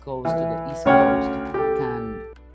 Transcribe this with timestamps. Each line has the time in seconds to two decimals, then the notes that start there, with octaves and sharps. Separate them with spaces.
0.25 E3 B4
0.85 D2 C#3 C#5 F#5 G5 F6
1.54 G4 A4